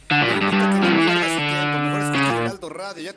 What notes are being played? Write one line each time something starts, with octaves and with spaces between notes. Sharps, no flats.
D3
A#2
G2
G2
G2
F3
E3
F3
E3
D3
C#3
A#2